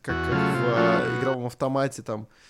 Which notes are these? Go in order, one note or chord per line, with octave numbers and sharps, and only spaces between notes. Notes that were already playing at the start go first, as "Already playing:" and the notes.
E2 F#4
C#3 F#3 A3 F4
C3 F4
F3 A3 C#4 F4 F#4
B2